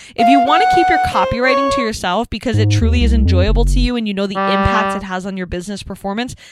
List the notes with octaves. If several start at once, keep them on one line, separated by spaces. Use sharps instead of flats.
F5
F#5
C5
C#5
G#2
D#2
C2
F2
F#1
G3